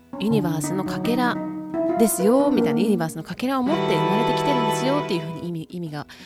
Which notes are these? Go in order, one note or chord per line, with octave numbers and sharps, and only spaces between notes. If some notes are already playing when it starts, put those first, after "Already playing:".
C#4
D3
D#4
F#3
D#4
D#4
E4
F4
B4
D4
A#3
D#3 G3 E4 F#4 A4 B4 B5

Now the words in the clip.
ユニバースのかけらですよみたいなユニバースのかけらを持って生まれてきてるんですよっていうふうに意味意味が